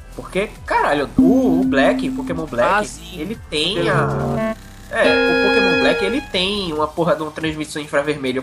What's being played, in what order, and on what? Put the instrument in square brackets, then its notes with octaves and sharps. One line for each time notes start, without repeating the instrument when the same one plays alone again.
[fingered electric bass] C4
[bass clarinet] D3
[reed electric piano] C#3 [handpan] G#3 F4 A4
[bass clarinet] D#2
[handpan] A#3
[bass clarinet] A3
[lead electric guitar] C4 [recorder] A#4 [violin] G#5